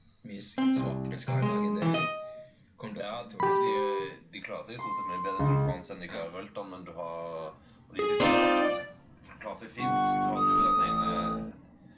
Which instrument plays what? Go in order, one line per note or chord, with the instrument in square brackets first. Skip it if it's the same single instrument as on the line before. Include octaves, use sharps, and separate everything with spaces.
[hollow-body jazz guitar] C4
C2
C3
G#3
E3
D#5
[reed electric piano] G4 B5
[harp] C6
C#2
[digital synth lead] G#4
[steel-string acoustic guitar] C4 D#4 F4 [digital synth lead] D5
[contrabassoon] G1 [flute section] F#5 C#6
[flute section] A4 D#6
[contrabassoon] A1